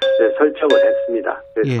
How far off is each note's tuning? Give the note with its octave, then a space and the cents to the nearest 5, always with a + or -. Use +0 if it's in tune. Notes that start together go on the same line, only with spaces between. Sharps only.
C5 +40
C#5 -5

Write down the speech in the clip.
네, 설정을 했습니다. 그래서 예.